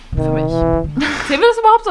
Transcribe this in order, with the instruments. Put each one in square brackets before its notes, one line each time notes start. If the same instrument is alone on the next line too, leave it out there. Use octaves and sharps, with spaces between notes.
[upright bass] C#3
[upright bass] C3 [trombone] D#3
[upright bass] B2 [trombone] E3
[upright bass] C3
C#3
D3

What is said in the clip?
für mich. Sehen wir das überhaupt so?